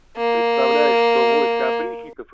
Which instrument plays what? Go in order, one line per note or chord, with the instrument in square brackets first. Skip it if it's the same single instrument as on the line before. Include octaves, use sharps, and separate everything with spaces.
[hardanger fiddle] A#3